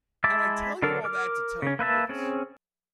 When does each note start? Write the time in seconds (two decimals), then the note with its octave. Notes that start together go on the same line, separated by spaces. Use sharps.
0.24 G#3 E4 E5 A5 D6
0.82 D3 F#3 D4 A4 A#4
1.04 A#4 D6 F6
1.62 C#3 C#4
1.79 A#3 B4 E5 A5
2.09 C4 C#4 G#4